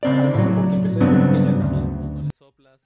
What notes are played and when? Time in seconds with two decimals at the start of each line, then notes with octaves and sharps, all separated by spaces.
0.03 C#3 C4 D5
0.35 A2 F#3
1.00 G2 C#3 F#3 B3 C4 D4
1.61 D2